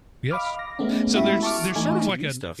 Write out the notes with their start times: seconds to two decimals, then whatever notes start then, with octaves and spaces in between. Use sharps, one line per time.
0.31 D#5 F5 B5 D6 F6
0.59 A#6
0.79 G#3 A3 B3 C#4
1.15 E4 F#4 G4 E5 B5 C#6
1.43 A5 C#6 D6 F6
1.76 E3 A3 D#4 G#5